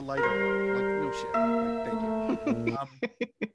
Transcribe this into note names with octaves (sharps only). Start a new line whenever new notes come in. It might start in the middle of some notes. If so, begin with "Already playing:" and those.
A#4
G3 C5
A#3 E5
A3
A#2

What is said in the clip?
lighter one. I'm like no shit. Like thank you. Um,